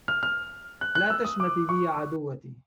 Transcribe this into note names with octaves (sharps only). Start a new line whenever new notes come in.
F6
F6
F#6
F#6
E6
D#6
D6
C#6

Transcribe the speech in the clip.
لا تشمتي بي عدوتي.